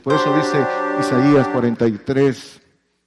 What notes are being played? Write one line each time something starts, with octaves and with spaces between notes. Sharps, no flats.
F#3 D4 G4 C5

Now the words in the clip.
Por eso dice Isaías 43,